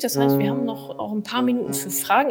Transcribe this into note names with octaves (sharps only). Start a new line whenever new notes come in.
C#3
B2
C#3